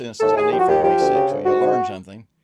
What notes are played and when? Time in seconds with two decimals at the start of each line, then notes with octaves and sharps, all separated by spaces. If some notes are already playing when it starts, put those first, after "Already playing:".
0.20 D#2 A4
0.35 D#2 G#4
0.51 F3 G4
0.59 F#4
0.67 D#2 G4
0.83 F3 G4
0.99 D2
1.14 C#3
1.30 D2
1.45 G#2 F#4
1.61 G#2